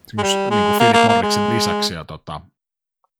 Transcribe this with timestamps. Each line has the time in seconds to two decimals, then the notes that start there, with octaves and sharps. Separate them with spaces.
0.18 G#3
0.23 G3
0.51 G#3
0.79 A#3
0.93 A#3
1.08 A#3
1.22 G#3